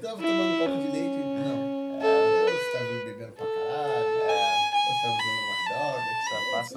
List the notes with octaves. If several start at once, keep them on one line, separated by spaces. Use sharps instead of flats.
E4
C#4
A4
B4
A4
A4
G#5
G#5
B5
A5
A5
B5